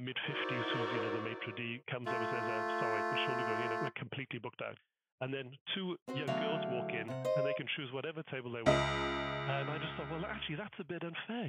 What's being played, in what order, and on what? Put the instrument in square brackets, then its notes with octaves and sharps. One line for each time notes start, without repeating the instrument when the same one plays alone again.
[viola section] D#4 E4 F#4 A#4 C5 D5
[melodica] A3 F4
[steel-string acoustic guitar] C4 F#4 C5
E2 D3 F#3 A3 F#4 F5
C3 F#5
C5 D#5
[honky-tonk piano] C#2 D#5 E5